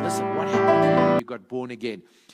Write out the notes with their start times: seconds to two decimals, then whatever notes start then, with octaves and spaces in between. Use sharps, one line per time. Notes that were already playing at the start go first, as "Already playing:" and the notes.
Already playing: A2 G3 D4
0.14 G3
0.33 G3
0.53 A2 G4
0.68 E4
0.73 E3
0.83 D4
0.93 G3 B3